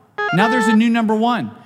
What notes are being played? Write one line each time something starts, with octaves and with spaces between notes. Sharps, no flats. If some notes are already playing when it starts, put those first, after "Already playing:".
G#4
F5
A4